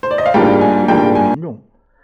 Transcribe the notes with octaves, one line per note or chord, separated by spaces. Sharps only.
C5
D5
D#5
F5
G#2 G3 A#3 D4 F4 G5
G#5
G#2 G3 A#3 D4 F4 G5
G#5